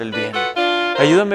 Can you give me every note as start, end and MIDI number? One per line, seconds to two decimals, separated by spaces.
0.13 0.25 62
0.13 0.25 71
0.34 0.49 65
0.34 0.49 66
0.34 0.49 69
0.34 0.49 71
0.34 0.49 78
0.57 0.93 62
0.57 0.93 65
0.95 1.17 40
0.95 1.17 65
0.95 1.17 70
0.95 1.17 72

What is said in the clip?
el bien. Ayúdame